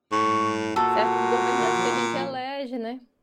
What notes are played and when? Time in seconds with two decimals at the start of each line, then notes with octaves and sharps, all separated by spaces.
0.12 A2 C#6
0.76 A#2 F#4 A4